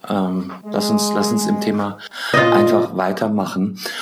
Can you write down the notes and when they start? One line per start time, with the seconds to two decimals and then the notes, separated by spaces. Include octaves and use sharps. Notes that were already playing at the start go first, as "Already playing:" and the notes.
0.65 G#3
2.34 A#2 F4 D#5